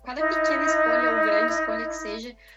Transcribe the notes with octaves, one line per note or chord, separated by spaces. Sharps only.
D#4 E4 D#5